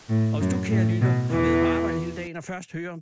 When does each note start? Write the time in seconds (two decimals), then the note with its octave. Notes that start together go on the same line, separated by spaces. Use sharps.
0.08 A2
0.39 F#2
0.70 A2
1.00 B2
1.31 E2 E3